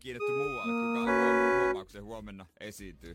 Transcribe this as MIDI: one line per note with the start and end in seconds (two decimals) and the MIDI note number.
0.20 0.46 68
0.20 1.04 87
0.64 1.48 58
1.06 1.71 61
1.06 1.79 66
1.06 1.71 71